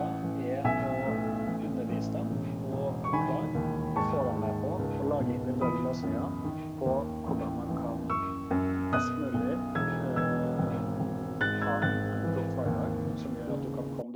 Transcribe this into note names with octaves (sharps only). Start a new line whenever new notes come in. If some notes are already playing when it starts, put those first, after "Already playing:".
Already playing: A1 F#5
A1
B1 E5 G#5
A2
A1
A1
E1
E1
C#6
D#3 G#5 B5
D#2
G#2 A5 C#6
G#2
C#2
B2
E3 B5 D#6
F#2
D#3
D#2
A1
A1
F#2 C#6 E6
F#2
B2 D#6 F#6
B1
E1 E6 G#6
E1 E6 G#6
G#1
G#1
G#2 F#6 A6
E6 G#6
G#1 F#6 A6
E3
D#2
D#2
C#3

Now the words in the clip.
da, er å undervise dem og forklare og få dem med på å lage individuelle løsninger på hvordan man kan best mulig uh, ha en, en proff hverdag som gjør at du kan komme